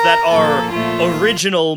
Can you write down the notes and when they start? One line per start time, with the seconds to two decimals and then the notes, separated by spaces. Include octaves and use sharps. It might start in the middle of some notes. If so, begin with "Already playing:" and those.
Already playing: A#4
0.32 A#2 F3 A#3 A4
0.72 A#2 F3 A3 F4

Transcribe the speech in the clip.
that are original